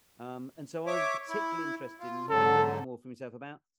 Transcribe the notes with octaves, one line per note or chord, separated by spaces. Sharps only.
C#5 E5 D6
E4
F4
G#2 D3 F#3 A4